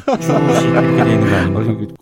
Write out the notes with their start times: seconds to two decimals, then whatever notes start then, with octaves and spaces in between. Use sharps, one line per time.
0.18 C3 E3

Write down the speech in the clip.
주식 이렇게 돼 있는 거 아닙니까?